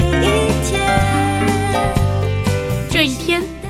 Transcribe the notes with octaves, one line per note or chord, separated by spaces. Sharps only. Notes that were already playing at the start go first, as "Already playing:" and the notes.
C#4 F4 E5 C#7
C4 C5 D#5 C#7 D7
A3 D5 F#5 F6 G6 C7
C4 D4
A#3 D4 G#4
D5 F5 A5 D#6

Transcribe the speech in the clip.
一天。这一天，